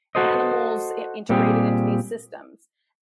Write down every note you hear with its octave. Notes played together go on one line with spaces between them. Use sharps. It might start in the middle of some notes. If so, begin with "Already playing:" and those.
F#4 A4 C5 D#5
A#2 G3 C4 G4 G#4